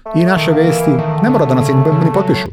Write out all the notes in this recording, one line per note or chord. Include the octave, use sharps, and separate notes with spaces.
A3
D#3
A#3
E3
D#3 A3
D3
C#3
C#3
F#3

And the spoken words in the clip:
i naše vesti, ne mora da nas ni potpišu,